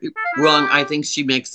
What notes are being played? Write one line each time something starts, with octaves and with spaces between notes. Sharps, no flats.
A4
F5
E4
G4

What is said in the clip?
me wrong, I think she makes